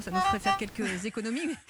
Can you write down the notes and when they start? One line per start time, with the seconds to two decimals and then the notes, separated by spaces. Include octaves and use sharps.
0.14 F#4
0.24 G4
0.46 G4